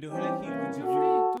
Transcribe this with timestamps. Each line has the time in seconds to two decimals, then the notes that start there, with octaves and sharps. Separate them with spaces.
0.10 E3 G3 C4 C#4 D#4 G4
0.44 C2 E3 A#3 C#4
0.82 F#4 A4